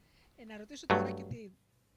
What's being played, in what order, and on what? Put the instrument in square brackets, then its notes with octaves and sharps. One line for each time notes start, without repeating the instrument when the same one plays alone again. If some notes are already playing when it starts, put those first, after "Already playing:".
[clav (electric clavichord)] G2 F#3 A3